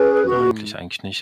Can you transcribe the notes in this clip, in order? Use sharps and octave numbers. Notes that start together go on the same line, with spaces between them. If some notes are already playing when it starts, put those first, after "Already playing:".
Already playing: C#4 G#4 B4
F#4 B4